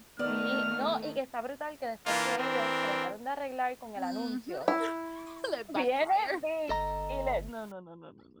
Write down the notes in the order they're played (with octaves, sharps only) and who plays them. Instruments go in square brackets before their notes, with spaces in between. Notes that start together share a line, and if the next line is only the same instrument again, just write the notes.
[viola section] D#3 A3 [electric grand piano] B3 [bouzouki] D5 F#5 [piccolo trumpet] F6
[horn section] E3 A#3 D4 F4
E3 C4 D4 A#4
[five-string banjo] E4
[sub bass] G1 [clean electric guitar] A4 D#5 A#5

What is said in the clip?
Sí, no, y que está brutal que después que ellos trataron de arreglar con el anuncio, viene. Big y le. No, no, no, no, no, no.